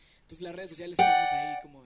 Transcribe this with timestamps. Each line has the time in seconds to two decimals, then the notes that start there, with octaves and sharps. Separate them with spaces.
0.99 D5 F#5 G5